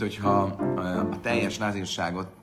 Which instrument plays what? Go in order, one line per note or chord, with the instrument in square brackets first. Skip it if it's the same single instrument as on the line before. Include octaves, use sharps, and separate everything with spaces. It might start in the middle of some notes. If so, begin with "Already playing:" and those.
[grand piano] C3 G3 D4 F4
C3 G3 D4 F4
G2 F3 A3
G2 F3 A3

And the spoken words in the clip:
hogyha a teljes nazírságot